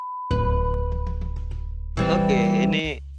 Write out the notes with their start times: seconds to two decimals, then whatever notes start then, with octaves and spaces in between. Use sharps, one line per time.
0.31 D1 B4
1.97 E3 G3 C4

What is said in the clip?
Oke, ini